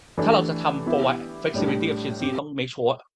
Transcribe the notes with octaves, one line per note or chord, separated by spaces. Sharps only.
E3 A3 D4 G4
B3 E4 G4
A2 G3 D4
C4 G4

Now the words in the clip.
ถ้าเราจะทำ provide flexibility efficiency ต้อง make sure ว่า